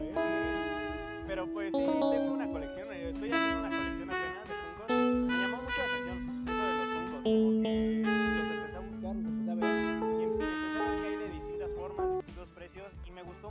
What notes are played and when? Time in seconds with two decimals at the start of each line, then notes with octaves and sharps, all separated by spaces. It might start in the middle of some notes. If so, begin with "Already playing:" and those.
Already playing: D#4
0.16 E4 G#4
1.74 C#4
1.88 D#4
2.01 C#4
3.32 E4
3.71 E4
4.11 F#4
4.49 G#4
4.89 B3 A4
5.29 B4
5.69 B4
6.47 A4
7.25 A3
7.65 A3
8.04 G#4
9.62 E4 G#4
10.02 A4
10.40 D#4
10.80 G#4
11.99 F#4